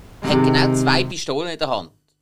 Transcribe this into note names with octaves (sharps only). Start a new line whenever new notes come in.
C3 D#3 G#3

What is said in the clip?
Er hat genau zwei Pistolen in der Hand.